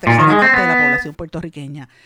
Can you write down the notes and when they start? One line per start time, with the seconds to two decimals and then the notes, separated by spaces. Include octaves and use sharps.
0.07 A#2
0.18 D#3
0.30 G#3
0.42 C4
0.54 B3